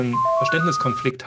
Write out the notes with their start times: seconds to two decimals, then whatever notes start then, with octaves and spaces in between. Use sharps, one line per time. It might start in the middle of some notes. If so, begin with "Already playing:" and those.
0.13 C6
0.25 E5
0.37 C#6
0.49 F#6
0.60 D#6